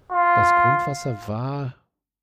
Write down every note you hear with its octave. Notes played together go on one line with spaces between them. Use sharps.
F4